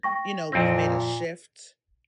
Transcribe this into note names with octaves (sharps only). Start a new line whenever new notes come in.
G5 C#6 A#6
F2 A#2 C4 A#6